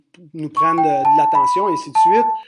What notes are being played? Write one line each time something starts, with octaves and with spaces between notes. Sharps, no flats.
C#6
G5
A5
B5
A5